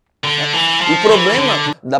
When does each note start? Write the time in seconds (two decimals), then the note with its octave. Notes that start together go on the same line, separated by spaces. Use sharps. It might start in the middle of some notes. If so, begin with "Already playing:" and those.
0.24 D3
0.53 E3
0.81 F3
1.11 E3
1.35 E3
1.39 D3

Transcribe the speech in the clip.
Né? E o problema da